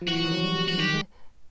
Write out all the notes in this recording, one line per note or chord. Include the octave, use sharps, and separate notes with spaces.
F3
E3 F#4
F3
F#3
G3
F#3
F3 F#4
D#3 G4